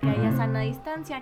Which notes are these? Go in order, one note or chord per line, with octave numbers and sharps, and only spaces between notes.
C#3
G#2
A#2
A2
C3